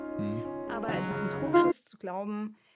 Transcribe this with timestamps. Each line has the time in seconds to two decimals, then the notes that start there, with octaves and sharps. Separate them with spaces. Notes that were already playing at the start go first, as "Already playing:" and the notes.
Already playing: C#4 D#4 F4
0.16 F4
0.45 C#4
0.67 G#3
0.88 F#3
1.11 C#3
1.33 C#3
1.40 D#3
1.46 C#3
1.54 F4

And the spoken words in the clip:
Mhm. Aber es ist ein Trugschuss zu glauben,